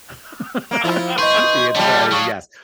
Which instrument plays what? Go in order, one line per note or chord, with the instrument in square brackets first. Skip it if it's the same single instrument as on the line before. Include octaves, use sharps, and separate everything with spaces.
[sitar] A#3
F3 E4 F4
[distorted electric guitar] G#4 [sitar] B4 [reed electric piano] D#5 C6 [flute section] C#6 G6
[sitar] C#3 G3 [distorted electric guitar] A3 G4 [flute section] G5 A5 D6
[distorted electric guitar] F#3 [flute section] F5 C#6 D#6